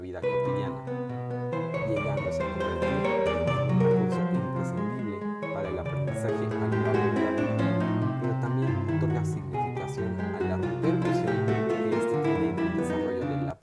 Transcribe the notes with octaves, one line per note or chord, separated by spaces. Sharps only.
C2 B4
C3
C3
B3
B2
B3
E3 C5
C#2 C#5
C#2 D5
E2 C#5
G3 C5
E2 C5
G3 C5
A#3 C#5
E2 D5
C3 D5
F#3
A#4
F#3
F3 C5
C3
F3
G#3
G#3
G#3
E3 C#5
E2 D5
C#3 D5
A2 C#5
A2 G#4
A2 G#4
G#3 G4
G4
G#3 F#4
C4 E4
A2 D4
F3 C#4
A2 D#4
C3
C3
C3
E4
G2 F4
D#3 E4
G2 F#4
C#2
B2 G#4
C#2 G4
F#2 G4
G#3 G4
F#2 F#4
C2 F4
F3 E4
E4
C2 F4
A2 G4
A3 F#4
A3 F4
A#3 F4
D3
E4
F2
G3 E4
B3
D#4
B3
C#3 D4